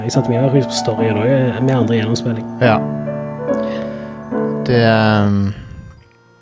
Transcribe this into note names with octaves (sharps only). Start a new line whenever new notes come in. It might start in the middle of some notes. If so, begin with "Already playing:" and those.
Already playing: A#1 A#2 F#5
A#1 A#2 E5
E5
D5
F#5
A#1 A#2
A#1 A#2
D2 D3 E5
D5
B4
D2 D3 C#5
D2 D3 B4
D5